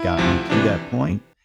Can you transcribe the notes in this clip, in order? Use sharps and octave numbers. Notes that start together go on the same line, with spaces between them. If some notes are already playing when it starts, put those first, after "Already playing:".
Already playing: E4
D2 C3 F3
C3 E3 D4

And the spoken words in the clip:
got me to that point,